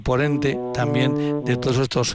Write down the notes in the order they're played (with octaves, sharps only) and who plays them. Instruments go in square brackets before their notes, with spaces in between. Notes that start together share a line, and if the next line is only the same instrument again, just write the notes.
[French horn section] D3
B2
D3
B2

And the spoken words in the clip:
por ende también de todos estos